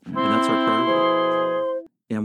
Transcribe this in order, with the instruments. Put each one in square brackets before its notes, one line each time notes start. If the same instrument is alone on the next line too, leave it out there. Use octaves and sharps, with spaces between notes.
[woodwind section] C4 [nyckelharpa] E4 [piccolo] C6
[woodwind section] B2 F3 G#4 [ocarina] C5